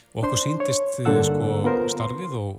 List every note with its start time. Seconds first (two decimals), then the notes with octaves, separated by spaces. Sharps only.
0.23 D4 C5 C6
0.60 C#5
1.05 G2 D3 A#3 A4 F#5 E6
1.64 B3 F4 A#4 C5
2.00 C6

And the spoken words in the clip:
Og okkur síndist eh, sko starfið og,